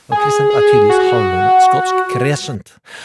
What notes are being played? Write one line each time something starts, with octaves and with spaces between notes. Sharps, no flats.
G#4
G#4
F#4